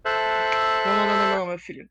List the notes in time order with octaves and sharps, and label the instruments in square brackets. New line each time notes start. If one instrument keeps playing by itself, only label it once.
[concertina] A4 C5 E5 F#6